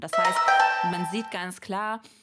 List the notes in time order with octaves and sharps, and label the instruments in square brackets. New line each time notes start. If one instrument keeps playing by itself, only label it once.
[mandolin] E5
A#5
E6
G5
A5